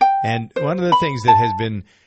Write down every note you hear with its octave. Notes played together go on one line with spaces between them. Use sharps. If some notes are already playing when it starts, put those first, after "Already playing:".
G5
C5
B5
A5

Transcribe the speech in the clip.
And one of the things that has been